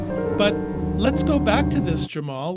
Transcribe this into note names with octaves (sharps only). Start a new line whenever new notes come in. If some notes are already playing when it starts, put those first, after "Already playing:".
Already playing: G2 D#3 F#3 D5
C5
A#4
A4
G2 D#3 F#3 A#4
D#2 D3 F#3
D#2 D3 F#3 C5
D2 C3 D#3 F#3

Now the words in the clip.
But let's go back to this, Jamal.